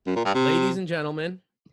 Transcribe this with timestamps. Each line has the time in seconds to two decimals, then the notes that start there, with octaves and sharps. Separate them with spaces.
0.07 F#2
0.16 A#2
0.25 G2
0.34 C3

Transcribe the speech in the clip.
Ladies and gentlemen,